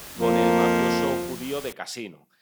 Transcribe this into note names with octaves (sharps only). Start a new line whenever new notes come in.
F2 F3 A#3